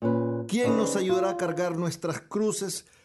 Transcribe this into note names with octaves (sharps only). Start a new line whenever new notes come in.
A#2 C#4 B4
D3 C4 C#4 D#4 G#4 B4
F4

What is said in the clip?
¿Quién nos ayudará a cargar nuestras cruces